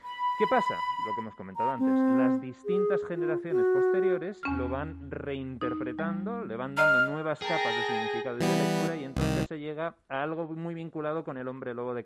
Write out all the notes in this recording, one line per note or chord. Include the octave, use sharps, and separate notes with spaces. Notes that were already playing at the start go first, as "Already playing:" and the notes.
B5
A#5
C4
G#4
F4
F#4
E2 C#4 F6
D#4
G3
D#5 A#5 F6
G#4 A#4 G5 A5 A#6
E3 G3 B3
C2 D#3